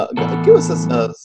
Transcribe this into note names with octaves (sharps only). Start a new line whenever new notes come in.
A2 E3 B3 A4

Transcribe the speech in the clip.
give us a, mm-hmm.